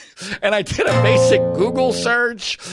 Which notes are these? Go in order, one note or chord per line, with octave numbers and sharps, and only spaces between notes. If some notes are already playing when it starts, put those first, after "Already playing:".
F2 A#2 C5